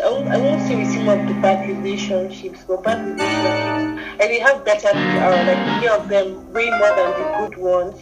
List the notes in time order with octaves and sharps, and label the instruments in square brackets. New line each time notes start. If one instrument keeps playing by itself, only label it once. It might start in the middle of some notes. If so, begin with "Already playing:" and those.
[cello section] C3 G#3 A3
[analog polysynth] A2 D#4 D5 A5 F#6 C#7
[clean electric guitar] D3 F#3 A#3
G3 A#3 C4 C#4
D3 G#3 A#4
[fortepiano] F5
F5
C5
D5
D#4
G#5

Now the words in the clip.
I won't, I won't say we see more of the bad relationships, but bad relationships, and they have better PR. Like you hear of them way more than the good ones.